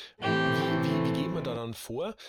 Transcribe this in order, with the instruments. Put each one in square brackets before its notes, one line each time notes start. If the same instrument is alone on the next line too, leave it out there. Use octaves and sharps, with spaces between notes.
[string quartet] A2 E3 A3 C4 G4